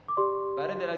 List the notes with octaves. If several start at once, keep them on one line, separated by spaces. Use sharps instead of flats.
D6
G4 D5 C6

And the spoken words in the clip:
برای